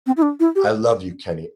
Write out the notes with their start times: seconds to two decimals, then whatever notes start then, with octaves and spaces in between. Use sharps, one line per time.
0.06 C4
0.17 E4
0.22 D4
0.40 E4
0.55 G4